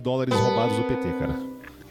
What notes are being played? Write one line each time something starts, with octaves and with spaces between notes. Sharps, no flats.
G3 B3 A#4 A5
C4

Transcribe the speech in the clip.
dólares roubados do PT, cara.